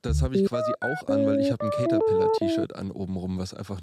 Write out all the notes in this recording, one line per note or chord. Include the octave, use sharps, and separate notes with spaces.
D2
G3
D#5
F#5
C#4
D5
E4
A4
E4